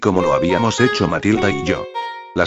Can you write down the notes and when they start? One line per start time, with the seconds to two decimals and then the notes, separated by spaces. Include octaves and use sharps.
0.20 C5
0.49 A#4
0.78 G#4
1.36 F#4
1.67 C5
1.95 A#4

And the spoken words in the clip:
como lo habíamos hecho Matilda y yo. La